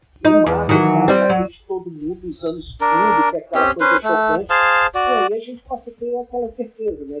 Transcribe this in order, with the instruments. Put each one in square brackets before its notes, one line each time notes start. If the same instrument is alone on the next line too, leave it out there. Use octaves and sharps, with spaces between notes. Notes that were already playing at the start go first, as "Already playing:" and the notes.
[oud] D#4
E2
D#3 E3 F#3
G3 C4
F#3
[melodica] D4 A#4
C4 C#4 G4
C#4 B4 C5
A3
G#4 C5 F5 A5
F#4 D5